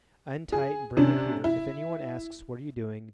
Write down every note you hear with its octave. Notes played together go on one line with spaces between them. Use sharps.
G#4
C3 C#4 D4
E4